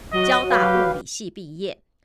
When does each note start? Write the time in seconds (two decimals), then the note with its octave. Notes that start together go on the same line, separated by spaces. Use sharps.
0.13 F#3 F#4 D#5
0.51 G4 B4 F5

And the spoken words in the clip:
交大物理系毕业，